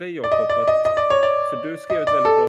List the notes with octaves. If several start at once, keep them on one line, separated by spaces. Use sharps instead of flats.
D5
D#5
D5
D#5
D#5
D5
C#5
D5
D#5
D5
A4